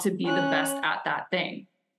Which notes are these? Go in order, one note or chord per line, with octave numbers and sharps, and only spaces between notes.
C#4 F#6